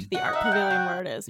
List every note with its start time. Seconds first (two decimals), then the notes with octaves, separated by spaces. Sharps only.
0.15 F#4 F#5
0.28 D#5
0.33 D#4 E5
0.44 F#5
0.52 E4 G5
0.70 F#4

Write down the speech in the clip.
to the art pavilion where it is.